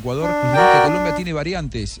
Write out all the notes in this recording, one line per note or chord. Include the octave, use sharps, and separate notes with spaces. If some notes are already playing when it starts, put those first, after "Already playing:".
D4
F#4 A#4 D5 G5
D4